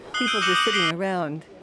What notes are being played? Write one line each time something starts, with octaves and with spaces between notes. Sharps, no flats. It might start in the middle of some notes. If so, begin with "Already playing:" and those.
D#6 F#6 C7 G7
E6 G6 D7 D#7 G7
D6 F#6 A#6 C#7 E7 F#7
D#6 E6 G6 F#7
F#6 B6 C7 D7 F#7 G7